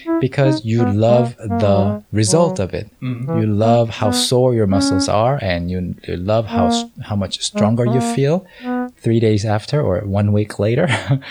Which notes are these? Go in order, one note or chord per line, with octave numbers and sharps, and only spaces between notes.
E4
D#4
B3
G#3
A#3
A#3
G#3
F#3
G#3
F#3
E3
A#3
B3
C#4
A#3
G#3
G#3
A#3
B3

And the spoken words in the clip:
Because you love the result of it. You love how sore your muscles are and you, you love how how much stronger you feel three days after or one week later.